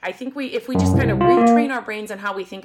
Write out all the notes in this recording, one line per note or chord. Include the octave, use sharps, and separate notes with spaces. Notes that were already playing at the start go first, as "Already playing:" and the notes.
F#2
C2
F4
A#3